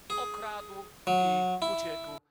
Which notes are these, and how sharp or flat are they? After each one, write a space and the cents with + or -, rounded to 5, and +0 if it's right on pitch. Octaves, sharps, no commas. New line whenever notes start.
G#4 +10
F#3 -20
E4 +5